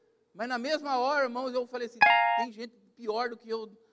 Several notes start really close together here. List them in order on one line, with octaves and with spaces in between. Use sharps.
G#5 F5 A#5